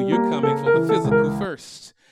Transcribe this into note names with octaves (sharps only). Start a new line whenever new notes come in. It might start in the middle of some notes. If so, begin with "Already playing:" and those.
Already playing: G3
A#3
C#3 A4
A#4
E3
A4
C#2
A#4